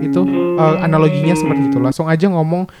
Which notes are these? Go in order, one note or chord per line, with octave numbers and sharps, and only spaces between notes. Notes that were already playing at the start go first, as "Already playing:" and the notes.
Already playing: C#3
F#3
F3
F#3
F#3
D#3
C#3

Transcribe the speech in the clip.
Itu eh, analoginya seperti itu langsung aja ngomong